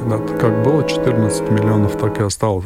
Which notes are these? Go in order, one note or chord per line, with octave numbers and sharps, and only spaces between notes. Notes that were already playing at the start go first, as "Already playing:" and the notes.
Already playing: G#2 E3 A3 C#4
B4 C#5
G#2 E3 G#3 C#4
A#4 C5
A4 B4
A#4 C5
A4 B4